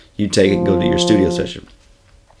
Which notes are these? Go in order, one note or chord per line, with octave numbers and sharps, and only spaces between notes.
F3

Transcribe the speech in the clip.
You take it and go to your studio session.